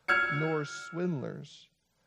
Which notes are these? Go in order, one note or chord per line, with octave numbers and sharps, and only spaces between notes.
E6 F6 G#6 C#7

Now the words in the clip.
nor swindlers